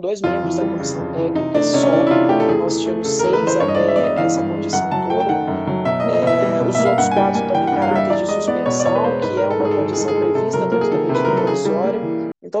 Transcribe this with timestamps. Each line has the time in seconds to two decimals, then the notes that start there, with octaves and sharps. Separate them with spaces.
0.24 F2 F4
0.43 E3
0.61 G3
0.80 C#3
0.99 F2
1.17 E3
1.36 C3 D#4
1.54 A3 D4
1.73 C3 C#4
1.83 C#4
1.92 E3 D4
2.07 E4
2.10 C3 F4
2.29 A3 G4
2.40 A4
2.48 E2 G#4
2.67 E3
2.86 A3
3.04 C#3 A4
3.19 E2 A#4
3.33 B4
3.42 E3
3.47 C5
3.60 G2 C#5
3.68 D#5
3.75 G#3 D5
3.88 E5
3.96 B3 D5
4.03 D#5
4.17 E3 F5
4.36 G2
4.54 G#3
4.73 F#2 F#5
4.91 F#3 A5
5.10 A3 G5
5.20 G5
5.29 D#3 F#5
5.48 F#2
5.67 F#3
5.85 B2 E5
6.00 A#3 D#5
6.13 D#5
6.23 B2 E5
6.42 G3
6.61 B2
6.75 A#3 E5
6.85 F5
6.98 G2 F#5
7.11 G#5
7.16 G3 G5
7.35 A#3 G#5
7.54 E3 G5
7.67 G2 F#5
7.82 F5
7.91 G3 E5
8.10 E2 D5
8.28 G#3 D#5
8.47 B3 D5
8.66 B2 C#5
8.80 D5
8.85 E2 C#5
8.95 B4
9.04 G#3 C5
9.22 G#2 B4
9.37 G#3 A#4
9.50 A4
9.60 G#2
9.65 G#4
9.71 A4
9.79 D#3 G#4
9.86 A4
9.93 G#4
9.97 G#2 A4
10.08 G#4
10.15 G#3 A4
10.22 G#4
10.34 C3 A4
10.53 F#3 A#4
10.72 A#3 A#4
10.81 G#4
10.91 D#3 A4
11.09 C3
11.15 B4
11.25 F#3 A#4
11.37 A4
11.47 C#3 G#4
11.65 G3
11.84 A#3
12.03 E3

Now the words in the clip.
dois membros da comissão técnica só. Nós tínhamos seis até essa condição toda. É, os outros quatro estão em caráter de suspensão, que é uma condição prevista dentro da medida provisória. Então,